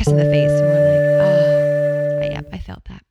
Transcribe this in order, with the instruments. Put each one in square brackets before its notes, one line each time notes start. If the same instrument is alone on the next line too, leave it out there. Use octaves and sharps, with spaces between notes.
[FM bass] D3 [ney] D5